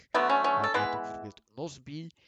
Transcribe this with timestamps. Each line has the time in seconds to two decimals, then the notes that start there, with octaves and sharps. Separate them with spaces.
0.14 D3 F#3 A3 B3
0.30 C#4
0.44 C#4
0.64 A4
0.74 E3 G#3 B3 B4